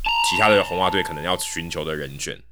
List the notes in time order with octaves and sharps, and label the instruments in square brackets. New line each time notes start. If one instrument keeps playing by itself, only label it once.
[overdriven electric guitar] A5 A#5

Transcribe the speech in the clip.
其他的红袜队可能要寻求的人选